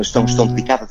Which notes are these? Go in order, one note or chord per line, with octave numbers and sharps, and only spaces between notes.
B2